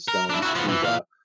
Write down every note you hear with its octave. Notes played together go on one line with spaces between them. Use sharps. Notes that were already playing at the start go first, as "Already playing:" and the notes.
A#4
D4 E4
E4 F#4
F3 B3
E3
A#2 F5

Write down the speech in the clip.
stones to huh. the